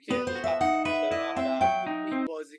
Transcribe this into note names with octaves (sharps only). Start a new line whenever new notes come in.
B3 B4
C5
F#4
E5
D#4 F#5
B4 E5
E4 D#5
C4 E5
F#3 G5
D#4
C4